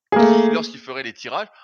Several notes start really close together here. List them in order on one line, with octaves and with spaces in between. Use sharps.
G#4 A#3 A3